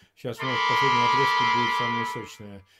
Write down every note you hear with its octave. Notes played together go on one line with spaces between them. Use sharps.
G#3 A4 A#4 B5 C6 D6